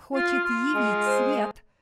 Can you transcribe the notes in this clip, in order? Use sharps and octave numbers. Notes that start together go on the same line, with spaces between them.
F4
F4
G#3
C5